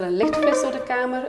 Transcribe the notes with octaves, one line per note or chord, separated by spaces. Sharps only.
D#4
D#5
D5
C5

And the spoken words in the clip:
er een lichtflits door de kamer